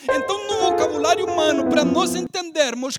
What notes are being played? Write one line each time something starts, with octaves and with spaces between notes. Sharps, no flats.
C5
A4
F4
G#4
B4
A4
G#4
F4
G#4
E4
C4
B3
F3